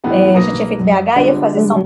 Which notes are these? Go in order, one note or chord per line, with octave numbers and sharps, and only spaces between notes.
A2 E3 A3 B3 G4
B1 A#3 B4 D#6 A#6
F#2
D3 G3 G#3 B3 D4 F4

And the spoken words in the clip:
É, já tinha feito BH, ia fazer São Uhum.